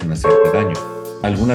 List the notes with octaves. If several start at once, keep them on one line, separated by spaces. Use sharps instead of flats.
A4 C5 C#5